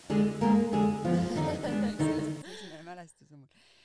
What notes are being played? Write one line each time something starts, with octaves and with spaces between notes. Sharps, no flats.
D3 G#3 G#4
G#3 A#3 B3 A#4
D3 G#3 G#4
F3 G#3 B3 F4
D3 D#3 D#4
G#3 B3 D4
D3 D#3 D#4